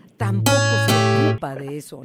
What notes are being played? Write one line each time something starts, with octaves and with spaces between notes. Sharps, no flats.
A2
C#4
A3 C#4 G4